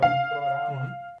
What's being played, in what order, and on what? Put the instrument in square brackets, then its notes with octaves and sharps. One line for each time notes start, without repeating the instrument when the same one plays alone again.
[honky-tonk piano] F5